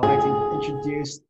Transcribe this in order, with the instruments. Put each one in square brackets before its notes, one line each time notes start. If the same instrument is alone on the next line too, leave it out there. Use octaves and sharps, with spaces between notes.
[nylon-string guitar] G#4